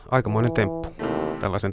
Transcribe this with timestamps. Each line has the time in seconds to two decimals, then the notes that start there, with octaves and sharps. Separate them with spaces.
0.25 E3
0.99 D#2 C3 E3 A3